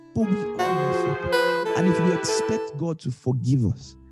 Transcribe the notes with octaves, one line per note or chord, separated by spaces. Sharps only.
A#3 G#4
F3 F#4 G#4 C5
B4
E4 G4 A4 B4
A4